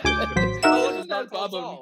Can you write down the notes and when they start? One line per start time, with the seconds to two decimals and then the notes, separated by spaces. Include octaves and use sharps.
0.04 D2 G#5 D6 G6
0.36 A1 F#3 C5 B6
0.63 D#4 F#4 A#4 E5 F#5 E7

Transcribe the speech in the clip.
That, Oh, isn't that Bob Saul.